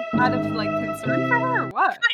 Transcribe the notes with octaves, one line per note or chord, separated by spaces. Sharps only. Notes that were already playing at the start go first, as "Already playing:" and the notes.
Already playing: E5
A1 G#2 D#3
E5
C3 E3 C4 E5